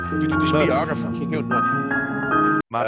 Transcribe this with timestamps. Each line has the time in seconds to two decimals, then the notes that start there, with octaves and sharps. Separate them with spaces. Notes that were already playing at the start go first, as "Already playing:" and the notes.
Already playing: F2 D#6 G6
0.12 D#3
0.31 F2 C#6 F6
0.52 A#3
0.72 A#2
0.91 A#2
1.12 F3
1.32 A#2
1.51 C4 D#6 G6
1.72 C#3
1.91 C4 F6 G#6
2.11 G#3
2.23 F6
2.31 D#3 D#6 G6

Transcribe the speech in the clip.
Dwi wedi sbio ar y ffucking hwn, wan. Mae